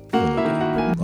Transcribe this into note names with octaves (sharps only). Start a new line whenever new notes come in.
A#3 F#4 F#5
E4 E5
D#3
F#4 F#5
A#3 G#5